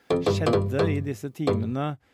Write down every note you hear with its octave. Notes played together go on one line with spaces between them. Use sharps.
F2
G2
A#2
G2
G2
G2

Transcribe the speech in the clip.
skjedde i disse timene